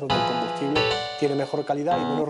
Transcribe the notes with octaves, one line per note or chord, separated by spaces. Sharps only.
E3 F3 G#4 B4
G4 A4 B4 C#5
D5 F#5 C6
E2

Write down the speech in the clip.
donde el combustible tiene mejor calidad y menos